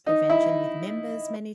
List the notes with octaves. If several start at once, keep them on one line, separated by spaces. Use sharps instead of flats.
D#4
E4